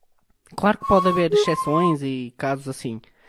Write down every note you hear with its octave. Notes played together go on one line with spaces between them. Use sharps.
C#6
G#4
C6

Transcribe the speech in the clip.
Claro que pode haver exceções e casos assim,